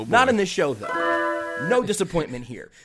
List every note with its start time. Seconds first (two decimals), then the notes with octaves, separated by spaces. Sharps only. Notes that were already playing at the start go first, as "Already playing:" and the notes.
0.83 E5
0.89 B4
0.94 E4
1.00 D5
1.05 E5